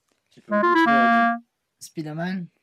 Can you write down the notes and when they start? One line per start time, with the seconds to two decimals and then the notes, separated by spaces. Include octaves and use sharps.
0.51 G#3
0.63 F4
0.75 E4
0.86 A#3